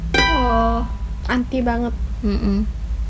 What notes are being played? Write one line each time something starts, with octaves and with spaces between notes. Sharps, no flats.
G5 B5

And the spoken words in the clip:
oh anti banget Mm-mm.